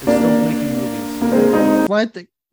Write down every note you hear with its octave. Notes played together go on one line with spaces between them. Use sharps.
A#3 D4
A#3
G#3 C4
C4 D#4